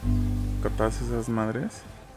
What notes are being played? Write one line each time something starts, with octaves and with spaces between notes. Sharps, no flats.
G1 E4